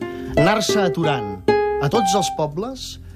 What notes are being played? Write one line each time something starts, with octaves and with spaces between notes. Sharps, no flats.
F4
E5
G4
G#4
G#4
G5